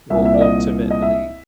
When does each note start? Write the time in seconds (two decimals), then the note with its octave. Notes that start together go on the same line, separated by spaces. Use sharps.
0.10 C2 A#2 E5
0.25 E5
0.34 D5
0.41 D#5
0.91 D#5
1.02 E5